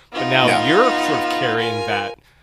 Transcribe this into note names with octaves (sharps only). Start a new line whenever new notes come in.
B3 D#4 F4
A#4 G#5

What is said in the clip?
but now yeah. you're sort of carrying that